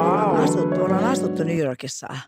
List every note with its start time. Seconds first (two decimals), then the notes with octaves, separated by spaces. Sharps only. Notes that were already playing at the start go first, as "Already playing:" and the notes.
Already playing: E2 D3 F#3 A3 G#4 B4
0.12 A4
0.30 E2 D3 F#3 A3 A4
0.44 B4
0.57 B4
0.72 C#5
0.86 G#2 F#3 B3 D4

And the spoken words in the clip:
me, ollaan asuttu, me ollaan asuttu New Yorkissa.